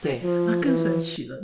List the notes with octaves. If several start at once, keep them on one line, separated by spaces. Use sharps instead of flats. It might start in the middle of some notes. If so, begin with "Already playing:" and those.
F3
E3